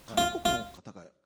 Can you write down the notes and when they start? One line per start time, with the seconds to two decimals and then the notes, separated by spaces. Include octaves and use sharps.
0.18 F4
0.45 F4